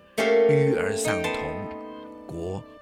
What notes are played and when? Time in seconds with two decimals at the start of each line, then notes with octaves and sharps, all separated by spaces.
0.18 A3 A#3 C#4 G4 E5 F5
1.05 D#4 G5
1.24 B3 A5 C6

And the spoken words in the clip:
愚而丧同，国